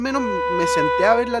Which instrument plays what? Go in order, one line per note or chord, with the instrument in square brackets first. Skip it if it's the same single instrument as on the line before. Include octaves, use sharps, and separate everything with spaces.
[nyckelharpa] B4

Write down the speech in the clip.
menos me senté a ver la